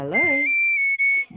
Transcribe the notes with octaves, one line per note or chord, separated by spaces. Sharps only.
C7
D7
C#7
C#7